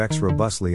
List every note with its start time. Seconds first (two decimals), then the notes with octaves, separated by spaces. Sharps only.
0.10 D#3
0.29 D3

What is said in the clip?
X robustly